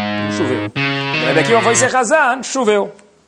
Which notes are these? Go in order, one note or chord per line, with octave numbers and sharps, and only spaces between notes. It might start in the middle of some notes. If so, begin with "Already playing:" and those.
Already playing: G#2
C#3
D#3
C#3
A#2